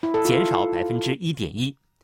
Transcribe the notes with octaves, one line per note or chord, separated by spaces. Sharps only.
E4
A4
F4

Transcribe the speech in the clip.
减少百分之一点一。